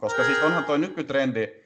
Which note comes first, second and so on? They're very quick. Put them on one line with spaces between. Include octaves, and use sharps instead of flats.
A#4 G5 G#4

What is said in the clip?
Koska siis onhan toi nykytrendi